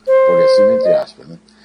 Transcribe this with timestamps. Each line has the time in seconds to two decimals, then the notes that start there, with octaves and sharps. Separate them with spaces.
0.07 C5
0.84 D#5